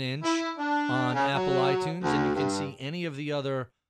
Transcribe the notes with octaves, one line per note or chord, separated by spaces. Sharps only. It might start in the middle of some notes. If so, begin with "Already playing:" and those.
E4
D4
C#3
F#3
D2
G2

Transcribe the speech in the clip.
inch on Apple iTunes, and you can see any of the other